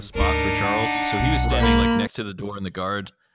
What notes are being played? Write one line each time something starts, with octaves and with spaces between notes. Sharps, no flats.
D2 G#2 D4 D#4 A#4
F#5
B1
A#3 B5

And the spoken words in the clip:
spot for Charles. So he was standing like next to the door and the guard.